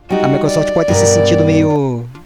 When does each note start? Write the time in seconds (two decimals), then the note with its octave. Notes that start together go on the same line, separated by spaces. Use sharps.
0.10 G3 D#4 F#4
0.47 D5
0.88 G2 B2 A#4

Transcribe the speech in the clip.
A Microsoft pode ter se sentido meio